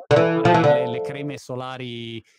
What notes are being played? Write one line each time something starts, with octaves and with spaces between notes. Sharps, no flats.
D3
E3
F3
E3
D3